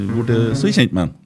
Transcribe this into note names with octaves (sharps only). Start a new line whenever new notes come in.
A#2
B2
C#3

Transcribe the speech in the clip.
blitt så kjent med han.